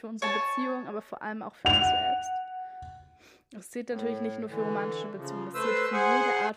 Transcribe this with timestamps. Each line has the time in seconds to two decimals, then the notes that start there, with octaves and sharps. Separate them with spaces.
0.22 C#5 G#5 A5
1.65 F#5 F7
3.88 A2
4.48 D3 E3
5.16 C#3 F3
5.55 A3 B4 C5 E6
5.93 G#4 C5 F#5 G#5